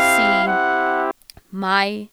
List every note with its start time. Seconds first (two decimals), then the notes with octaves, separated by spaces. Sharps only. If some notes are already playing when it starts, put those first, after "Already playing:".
Already playing: C4 E4 G4 F5
0.45 C4 E4 G4 F#5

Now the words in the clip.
see my